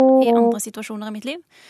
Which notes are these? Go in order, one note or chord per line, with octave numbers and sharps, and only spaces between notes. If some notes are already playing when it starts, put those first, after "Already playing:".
Already playing: C4
A#3